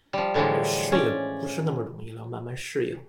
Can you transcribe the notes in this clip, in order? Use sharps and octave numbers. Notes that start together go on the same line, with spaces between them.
F3 G3
A2 D3 E3 F3 G3 G#3
C#4 D5